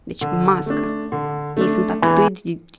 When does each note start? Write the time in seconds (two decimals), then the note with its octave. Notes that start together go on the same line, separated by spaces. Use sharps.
0.21 D3
0.66 A3 D4
1.12 D3
1.57 A3 D4
2.02 E2 E3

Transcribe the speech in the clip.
Deci mască. Ei sunt atât de,